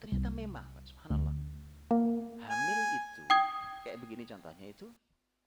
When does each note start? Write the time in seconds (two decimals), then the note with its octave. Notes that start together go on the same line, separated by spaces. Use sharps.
0.12 C2
1.10 D2
1.91 A#3
2.49 G#5
3.30 G5 D#6 G#6